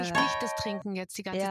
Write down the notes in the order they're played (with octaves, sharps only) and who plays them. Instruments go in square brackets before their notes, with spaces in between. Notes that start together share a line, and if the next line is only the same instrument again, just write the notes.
[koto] C#5 G5 [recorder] D#5 [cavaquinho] A5 B5